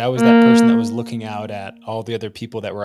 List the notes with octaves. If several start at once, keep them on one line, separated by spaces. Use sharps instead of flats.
A#3